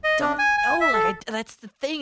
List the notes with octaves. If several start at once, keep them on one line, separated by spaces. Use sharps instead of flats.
D#5
D4
G#5
G#5
E5
A4